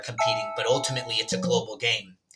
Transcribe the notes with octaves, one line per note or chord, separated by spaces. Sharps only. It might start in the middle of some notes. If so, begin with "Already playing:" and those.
E5 G#5 A5 E6 C#7
F#3
F3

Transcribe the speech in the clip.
competing, but ultimately it's a global game.